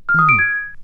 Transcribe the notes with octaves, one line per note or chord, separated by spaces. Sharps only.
F6
D#6
D7
G#6